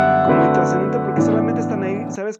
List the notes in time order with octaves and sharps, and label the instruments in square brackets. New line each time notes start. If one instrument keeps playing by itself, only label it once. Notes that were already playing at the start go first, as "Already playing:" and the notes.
Already playing: [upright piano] F#2 D3 G3 B3 [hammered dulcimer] D5 E5 F#5
[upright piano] D3 A3 C4 F#4 B4
A2 E3 B3 D4